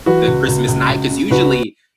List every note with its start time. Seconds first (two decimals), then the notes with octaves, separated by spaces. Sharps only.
0.06 E3 F#4 B4
0.28 C#2
0.48 C#2
0.68 C#2
0.90 C#2
1.11 C#3
1.31 C#2 F#4 B4